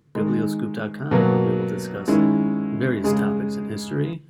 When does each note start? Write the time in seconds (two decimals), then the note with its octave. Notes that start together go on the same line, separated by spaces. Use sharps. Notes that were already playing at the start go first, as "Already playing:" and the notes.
0.15 D#3 G#3 D#4
1.11 B2 F#3 A#3
2.08 D#3 G#3 C#4 E4
3.04 C#3 G#3 C#4 G#4